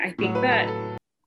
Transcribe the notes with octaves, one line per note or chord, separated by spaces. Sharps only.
A2 F#3
B4
A4 A5
A4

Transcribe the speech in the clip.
I think that